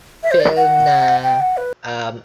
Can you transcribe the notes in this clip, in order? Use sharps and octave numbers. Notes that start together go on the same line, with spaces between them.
E5
C5
D5
F#5
G5
F#5
B4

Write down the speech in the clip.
film na, um,